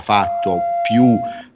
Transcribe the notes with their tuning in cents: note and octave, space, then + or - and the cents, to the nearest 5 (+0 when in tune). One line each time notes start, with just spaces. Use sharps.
F5 -20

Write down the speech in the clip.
fatto più